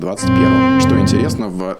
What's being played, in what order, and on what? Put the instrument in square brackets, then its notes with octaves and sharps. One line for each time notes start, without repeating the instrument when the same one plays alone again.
[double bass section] A#1 F#2 [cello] C4
[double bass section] F#1 A2